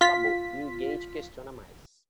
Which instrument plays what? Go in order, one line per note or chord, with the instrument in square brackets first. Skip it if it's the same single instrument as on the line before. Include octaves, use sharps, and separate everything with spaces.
[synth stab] F4 B6